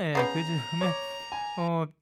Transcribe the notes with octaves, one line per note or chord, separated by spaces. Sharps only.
C#3 B3 C#4 A#5 G6 C7
C#5 D6
G#5